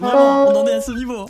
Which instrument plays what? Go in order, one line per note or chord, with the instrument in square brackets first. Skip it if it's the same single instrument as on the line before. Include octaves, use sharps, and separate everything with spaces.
[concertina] B3
[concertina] C#4 [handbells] C#5